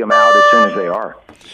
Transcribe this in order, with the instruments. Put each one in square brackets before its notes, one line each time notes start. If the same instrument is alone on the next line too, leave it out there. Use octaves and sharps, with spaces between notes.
[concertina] D5